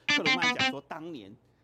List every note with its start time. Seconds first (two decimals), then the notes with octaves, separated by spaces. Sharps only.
0.10 D4
0.27 C4
0.43 B3
0.60 C4